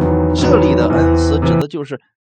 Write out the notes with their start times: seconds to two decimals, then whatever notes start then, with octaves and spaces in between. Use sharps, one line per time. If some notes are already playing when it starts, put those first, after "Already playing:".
Already playing: E2 C3 D#3 F#3 B3
0.38 E2 C3 D#3 F#3 B3
0.90 E2 C3 E3
1.42 C3 E3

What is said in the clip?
这里的恩慈指的就是